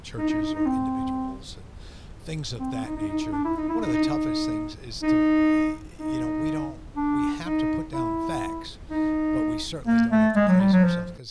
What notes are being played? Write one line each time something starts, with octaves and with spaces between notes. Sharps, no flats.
D#4
D#4
D#4
D#4
C4
C4
C4
D#4
D#4
D#4
D#4
D4
E4
D#4
E4
D#4
D#4
D#4
D#4
D#4
D4
D#4
E4
D#4
A#3
A3
G#3
F#3
G3
F#3
F3